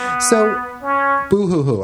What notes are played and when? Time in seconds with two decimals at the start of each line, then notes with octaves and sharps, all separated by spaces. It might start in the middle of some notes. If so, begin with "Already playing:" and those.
Already playing: B3
0.82 C#4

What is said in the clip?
So, boo hoo hoo.